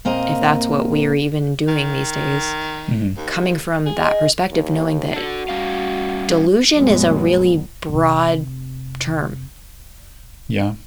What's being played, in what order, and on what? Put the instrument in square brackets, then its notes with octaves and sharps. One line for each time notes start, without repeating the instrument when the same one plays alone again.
[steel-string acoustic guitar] A#2 A#3 C4 A#4 D#5 A#5
[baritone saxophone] D#3
D#2
G#4
[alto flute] D#5
[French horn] D#2
[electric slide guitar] D4 A4 [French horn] F#4
[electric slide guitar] G3 C#4 F5
[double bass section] F1 F#2 A#2 F#3 G#3 B3
[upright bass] F1 C3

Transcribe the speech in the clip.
if that's what we're even doing these days, hmm coming from that perspective, knowing that delusion is a really broad term yeah